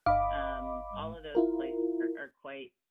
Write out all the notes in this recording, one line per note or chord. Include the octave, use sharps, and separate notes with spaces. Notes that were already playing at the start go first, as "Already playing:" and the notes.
G1 D#5 F5 B5 D6
E4 F4 A#4